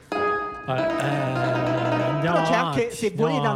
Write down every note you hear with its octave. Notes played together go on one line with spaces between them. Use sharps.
G#4
E4
D#4
D4
D#4
F4
E4
D#4
E4
F4
E4
D#4
E4
G4